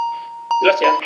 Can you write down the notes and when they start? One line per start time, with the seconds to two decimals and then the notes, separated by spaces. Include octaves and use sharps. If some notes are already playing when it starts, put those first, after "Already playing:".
Already playing: A#5
0.51 A#5
0.84 B5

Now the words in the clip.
Jelas ya?